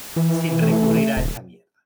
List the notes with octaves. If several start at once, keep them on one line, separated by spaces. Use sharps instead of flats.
E3
A3
D1